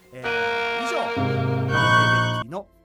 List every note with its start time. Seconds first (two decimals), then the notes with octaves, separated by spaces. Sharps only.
0.24 A#3 F#6 D#7
1.16 G#2 C3
1.72 A#1 D#4 B5 C#6 F#6 G6